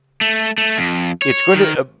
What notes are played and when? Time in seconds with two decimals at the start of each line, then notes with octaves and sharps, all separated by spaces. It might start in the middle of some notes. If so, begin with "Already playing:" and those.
0.21 A3
0.58 A3
0.78 F2
1.22 C#5
1.55 D#3